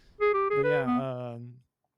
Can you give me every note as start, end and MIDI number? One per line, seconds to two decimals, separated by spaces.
0.21 0.31 68
0.34 0.46 67
0.50 0.62 68
0.64 0.80 71
0.86 0.98 59